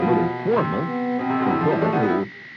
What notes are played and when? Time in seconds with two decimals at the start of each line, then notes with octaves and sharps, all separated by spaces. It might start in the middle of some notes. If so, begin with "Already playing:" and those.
Already playing: B2 F3
0.56 C3
0.87 B3
1.18 B2 C4
1.30 C3
1.40 B2 D3
1.50 C3 E3
1.61 D3 F3
1.71 E3 G3
1.81 F3 A3
1.92 G3 B3
2.03 G3 B3
2.08 E4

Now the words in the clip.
little formal for Bud, who